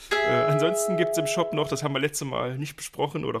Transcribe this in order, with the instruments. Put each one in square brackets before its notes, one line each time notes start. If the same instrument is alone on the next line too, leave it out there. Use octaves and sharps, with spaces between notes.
[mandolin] G#4 E5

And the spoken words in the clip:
Äh, ansonsten gibt es im Shop noch, das haben wir letzte Mal nicht besprochen oder